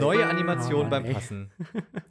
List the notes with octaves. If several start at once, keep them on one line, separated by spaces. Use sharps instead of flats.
E3 D6 F#6 A#6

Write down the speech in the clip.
Neue Animation Oh beim ey. Passen.